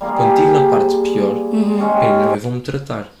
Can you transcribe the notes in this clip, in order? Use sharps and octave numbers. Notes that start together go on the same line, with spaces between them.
G3 A#3 F4 G#4
G#3 C#4 G4 C5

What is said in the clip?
Quando estive na parte pior, Uhum, pensei, não, eu vou-me tratar.